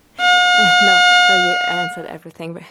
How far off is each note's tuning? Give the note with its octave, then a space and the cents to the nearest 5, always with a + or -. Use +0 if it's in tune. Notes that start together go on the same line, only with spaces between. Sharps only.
F5 +45